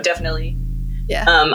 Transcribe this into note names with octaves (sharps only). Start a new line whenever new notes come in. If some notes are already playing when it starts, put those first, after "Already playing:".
E1 F3